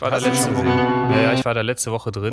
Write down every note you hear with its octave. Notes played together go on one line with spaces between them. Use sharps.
C3 B3
C#3
C3
B2 B3
B2
B2
C3 C4